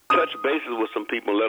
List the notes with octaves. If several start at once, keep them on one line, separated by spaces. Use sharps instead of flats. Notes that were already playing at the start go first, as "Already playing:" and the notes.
D#6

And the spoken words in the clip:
touch bases with some people let